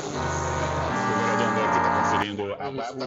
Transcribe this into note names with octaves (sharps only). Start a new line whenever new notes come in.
E2 C3 D#3 F#4
A#2 G3 A#3 D4 G4
G#4
F#2 C#3 F3 A#3 D4 A#4